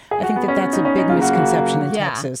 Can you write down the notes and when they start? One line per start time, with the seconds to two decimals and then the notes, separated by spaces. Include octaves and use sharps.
0.11 G#4
0.23 F#4
0.36 B3
0.48 C#4
0.73 D#4
0.85 C#4
0.98 D#4
1.09 C#3 F#3 A#3 F4
1.22 F#4
1.35 F#4